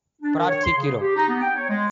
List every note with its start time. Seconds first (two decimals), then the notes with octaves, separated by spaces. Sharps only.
0.21 D4
0.35 D#3
0.49 C#5
0.64 C6
0.76 C#3
1.01 G4
1.16 D#4
1.29 B3
1.41 G5
1.55 C#5
1.69 G#3